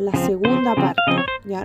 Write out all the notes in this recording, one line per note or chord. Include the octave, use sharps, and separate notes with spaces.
C#3 F3 C4
C#3 F3 C4 C5
C#3 F3 C4
F5
C#3 F3 C4 D#5
C#5
C5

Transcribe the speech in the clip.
la segunda parte. Ya